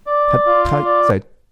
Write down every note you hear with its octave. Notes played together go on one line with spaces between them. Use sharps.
D5
F4
D5